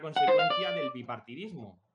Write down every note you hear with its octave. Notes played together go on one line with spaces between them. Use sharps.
F#5
C5
F5
D5